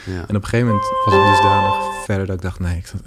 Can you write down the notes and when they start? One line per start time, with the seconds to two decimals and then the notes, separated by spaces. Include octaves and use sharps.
0.68 C5 C6
1.11 G3 A5